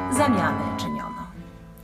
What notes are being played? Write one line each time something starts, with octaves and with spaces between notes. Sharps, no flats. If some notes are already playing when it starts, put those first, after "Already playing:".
Already playing: F#2
G#2
A2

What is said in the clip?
zamiany czyniono.